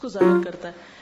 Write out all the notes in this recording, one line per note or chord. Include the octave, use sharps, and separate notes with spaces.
F#3 F4